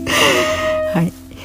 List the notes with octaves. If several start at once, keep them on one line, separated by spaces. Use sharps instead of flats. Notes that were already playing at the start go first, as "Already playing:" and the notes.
D5
D4
D#5
D#5
D#5